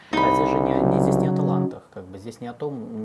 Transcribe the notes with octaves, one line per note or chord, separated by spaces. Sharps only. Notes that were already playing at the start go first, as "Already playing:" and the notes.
C2 D#4 B5
C#3 F#3